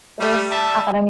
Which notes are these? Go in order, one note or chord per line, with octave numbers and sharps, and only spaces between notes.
G3 A3
G3 D5 E5 A5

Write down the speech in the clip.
terus akademi